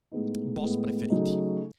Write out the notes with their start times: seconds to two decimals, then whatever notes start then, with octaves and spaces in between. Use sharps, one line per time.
0.12 A2 G#3 B3 D#4
0.62 A2 G#3 B3
1.10 C#3 F#3 A3 D#4